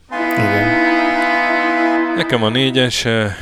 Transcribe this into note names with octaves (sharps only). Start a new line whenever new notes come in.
B3 D#4 E4 F5 G#5 C6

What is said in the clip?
Igen. Nekem a négyes